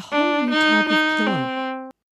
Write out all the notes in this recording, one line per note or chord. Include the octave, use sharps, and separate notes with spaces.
D4
D#4
D#4
C4